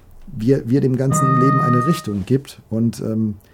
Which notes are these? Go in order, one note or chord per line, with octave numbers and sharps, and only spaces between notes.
D#3 F#3 G3 D#5